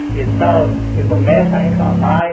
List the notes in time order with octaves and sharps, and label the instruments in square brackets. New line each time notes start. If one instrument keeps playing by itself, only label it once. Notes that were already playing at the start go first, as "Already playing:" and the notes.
Already playing: [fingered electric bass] D4
A1
G#2 A3 C#4
G#2
A1
A1
G#2
G#2
A1 F3 G#3
A1
G#2
G#2